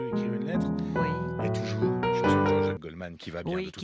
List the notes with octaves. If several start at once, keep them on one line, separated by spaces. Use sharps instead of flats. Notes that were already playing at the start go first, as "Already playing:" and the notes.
Already playing: A#4
B2 G#3
E2 C#3 F3 G#3
E2 B2 F#3 B4
A2 F#3
B2 F#3
A#4
G2 D3 G3 B4
A#4